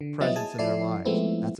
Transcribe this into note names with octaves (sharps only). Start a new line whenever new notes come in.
D3
F3 F#3 B3 E4 D#5 A6
G#4 G#5 A5
F3 E4 A4 D5 C7
F3 G#3 A3 B3 C4 E4